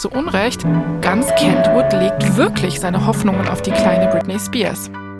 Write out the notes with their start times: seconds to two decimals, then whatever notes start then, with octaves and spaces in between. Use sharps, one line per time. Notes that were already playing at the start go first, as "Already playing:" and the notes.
0.25 F#2
0.63 E3 B3 D4
1.02 F#2 A4 C#5
1.28 C#5 E5
1.41 E3 B3 D4
1.53 C#5 E5
1.79 C#2
2.17 C#3 G#3
2.55 C#2
2.94 C#3 G#3
3.32 G#2 B4 D5
3.70 G#3 B3 E4 C#5 E5